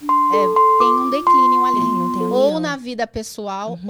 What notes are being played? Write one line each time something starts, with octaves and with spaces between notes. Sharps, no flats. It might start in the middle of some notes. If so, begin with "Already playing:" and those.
Already playing: D4
C6
A4
C6
F4 D6
F4 C6
B3
A4